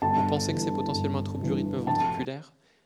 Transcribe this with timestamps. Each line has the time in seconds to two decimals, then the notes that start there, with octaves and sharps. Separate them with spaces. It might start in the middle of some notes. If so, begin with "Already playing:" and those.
0.02 G1 A5
0.48 G2 E3
0.95 G1
1.41 G2 E3
1.87 F1 A5